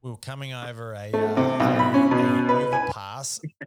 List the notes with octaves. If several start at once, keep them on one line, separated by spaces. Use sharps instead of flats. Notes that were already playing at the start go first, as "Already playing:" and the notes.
A3
C3
B1
B5
C#4
B2
B4
G#5